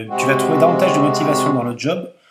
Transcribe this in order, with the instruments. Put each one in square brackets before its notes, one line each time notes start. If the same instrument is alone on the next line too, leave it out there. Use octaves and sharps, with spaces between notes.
[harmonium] C3 G#3 C4 F#4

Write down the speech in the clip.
tu vas trouver davantage de motivation dans le job